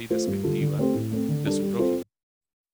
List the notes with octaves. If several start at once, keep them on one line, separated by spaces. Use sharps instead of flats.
A3 F4 C5
G2
D3 G3 F4 A4
D3
A3 C4 G4 C5
A2
A3 C4
D3
G3 D4 A4
G3
C4 F4 A4 C5